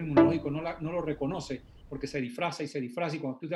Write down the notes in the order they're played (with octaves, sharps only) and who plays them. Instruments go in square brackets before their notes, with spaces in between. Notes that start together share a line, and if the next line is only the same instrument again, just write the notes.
[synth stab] G2 D4 E4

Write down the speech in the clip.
inmunológico no, no lo reconoce porque se disfraza y se disfraza y cuando tú te